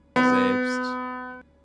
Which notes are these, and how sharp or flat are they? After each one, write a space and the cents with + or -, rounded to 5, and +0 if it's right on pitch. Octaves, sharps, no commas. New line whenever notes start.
B3 +35